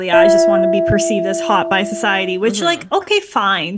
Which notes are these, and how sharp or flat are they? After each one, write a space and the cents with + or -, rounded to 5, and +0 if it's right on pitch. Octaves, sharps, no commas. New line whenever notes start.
F4 -40 E5 -5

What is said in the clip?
yeah, I just want to be perceived as hot by society, which, Mhm. like, okay, fine.